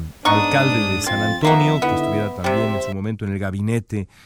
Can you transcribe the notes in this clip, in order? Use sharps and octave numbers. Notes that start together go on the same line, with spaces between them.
G#2 B3 D4 D#4 C#6 D#6
F2 C4 F4 A6
F2 A#3 B3 E5
D3 B3 D#4 E4
A#1 C3 G3 G4 C5 E5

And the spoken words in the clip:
alcalde de San Antonio, que estuviera también en su momento en el gabinete